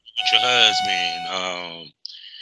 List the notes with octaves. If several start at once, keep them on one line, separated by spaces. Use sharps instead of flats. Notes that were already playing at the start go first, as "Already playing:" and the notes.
F#5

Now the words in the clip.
With your husband, um,